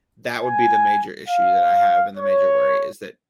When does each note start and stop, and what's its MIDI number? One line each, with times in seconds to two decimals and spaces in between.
0.42 1.01 80
1.29 2.04 77
2.17 2.88 73